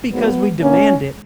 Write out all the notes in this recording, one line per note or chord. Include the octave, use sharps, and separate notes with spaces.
G#2 F#3 A#3 B3
B2 A#3 C#4